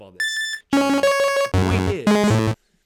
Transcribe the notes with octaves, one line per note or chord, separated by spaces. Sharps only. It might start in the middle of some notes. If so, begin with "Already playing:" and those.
A6
C#4
C#5
F#2
G#3
A2